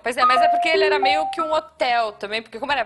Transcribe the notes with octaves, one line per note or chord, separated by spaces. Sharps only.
D#6
F5
G4
G5
E6